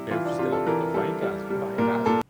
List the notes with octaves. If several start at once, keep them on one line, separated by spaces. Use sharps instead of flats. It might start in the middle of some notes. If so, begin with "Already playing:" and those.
Already playing: C3 G3 E4
E3 F4
D4
C3 F4
A4
E3 A#4
G3 A4
G3
G3
A#2 A#4
A#2 A4